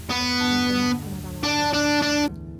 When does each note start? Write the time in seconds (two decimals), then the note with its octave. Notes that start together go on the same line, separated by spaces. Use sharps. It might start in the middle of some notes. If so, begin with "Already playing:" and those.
0.10 B3
1.43 D4
1.73 D4
2.02 D4